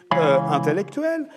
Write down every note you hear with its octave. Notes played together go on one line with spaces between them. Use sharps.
C#2 E3 C#5 F5 G#5 B5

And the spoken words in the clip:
euh, intellectuelle.